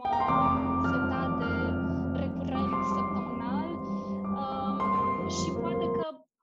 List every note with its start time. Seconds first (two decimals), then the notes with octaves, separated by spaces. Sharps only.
0.05 G5
0.13 A#5
0.20 C6
0.28 F1 D6
0.47 F1
0.57 D6
0.66 F2
0.84 F1 F6
1.04 F2
1.13 D6
1.22 F1
1.41 F2 F6
1.61 F2
1.79 F1
1.97 F1
2.17 F2
2.35 F2
2.54 G3 D6
2.73 C4 C6
2.92 G3 D6
3.11 G2
3.29 C4
3.48 G3
3.67 C4
3.87 G2
4.05 G3
4.24 G3 D6
4.42 G3
4.52 D6
4.62 G2
4.80 A#3 C6
4.99 C3
5.18 F2
5.37 G1
5.56 A#3
5.74 A#3